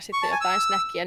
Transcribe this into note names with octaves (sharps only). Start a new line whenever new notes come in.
C#6
A5
G#5
E6